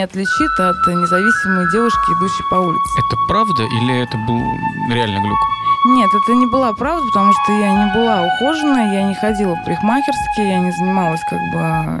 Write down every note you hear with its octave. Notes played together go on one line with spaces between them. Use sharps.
F#6
E6
F#6
G#6
E6
C#6
A5
G#5
A5
C#6
C#6
G#5
F#5
G#5
F#5
G#5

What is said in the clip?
отличит от независимой девушки, идущей по улице. Это правда или это был реально глюк? Нет, это не была правда, потому что я не была ухоженная, я не ходила в парикмахерские, я не занималась как бы